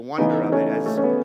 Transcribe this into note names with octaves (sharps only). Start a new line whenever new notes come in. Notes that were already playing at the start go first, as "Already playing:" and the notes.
C#3 E3 B3 D#4
D#4
A3 C#4
A3
C#4
B3